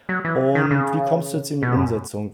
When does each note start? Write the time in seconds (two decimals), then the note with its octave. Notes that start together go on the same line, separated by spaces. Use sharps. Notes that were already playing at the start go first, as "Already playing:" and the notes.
0.09 F#3
0.25 E3
0.55 D#3
0.71 C#3
1.63 B2
1.76 F#2